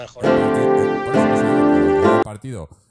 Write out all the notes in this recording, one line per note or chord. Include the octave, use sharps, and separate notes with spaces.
D3 F3 A3 C4 F4 G4
G4
D3 F3 A3 C4 D4 F4
A2 A3 C4 F4